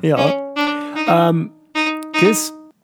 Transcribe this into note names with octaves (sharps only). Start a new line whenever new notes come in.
C#4
D4
D#4
D#4
D#4